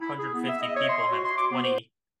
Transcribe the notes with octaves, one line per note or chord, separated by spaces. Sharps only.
E4
G#4
B3
E5
D#5
C#5
C6
F#4
C6
D6
B3
C5